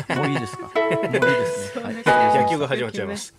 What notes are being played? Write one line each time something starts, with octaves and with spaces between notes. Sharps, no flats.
F#4
E4 A4 E5
B4
F#4 B4 D#5 G#5